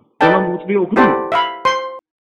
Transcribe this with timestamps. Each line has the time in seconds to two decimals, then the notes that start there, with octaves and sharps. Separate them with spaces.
0.21 D#4 A4 B4 D5 G5 A5
0.96 E4 G4 A4 C5 D5 F#5
1.32 E5 F5 B5
1.65 C5 C6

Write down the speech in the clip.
İmam hutbeyi okudu mu?